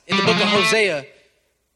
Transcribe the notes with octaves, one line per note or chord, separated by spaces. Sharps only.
G3
F3
G#3
G#3
A3